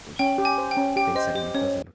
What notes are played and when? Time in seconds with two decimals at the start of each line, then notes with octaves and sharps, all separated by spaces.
0.19 C#4 G5
0.38 G4
0.45 G#5
0.58 C5
0.71 G5
0.77 C#4
0.96 G4 G5
1.15 C5 D#5
1.35 G4 C5
1.54 C#4 C#5